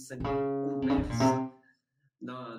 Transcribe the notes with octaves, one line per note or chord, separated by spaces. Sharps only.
C3
C#3
C3
C#3
C3
A#2
C3